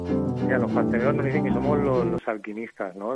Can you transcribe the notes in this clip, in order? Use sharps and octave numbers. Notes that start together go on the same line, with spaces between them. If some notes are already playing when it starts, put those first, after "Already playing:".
Already playing: F2
D3 G3 C4
B2
G3 B3 D4
A2
E3 A3 D4 G4
D2
C3 E3
C3
G3 D4 G4
C2
B2 G3
C3
F3 B3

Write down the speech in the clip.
Los pasteleros nos dicen que somos los, los alquimistas, ¿no?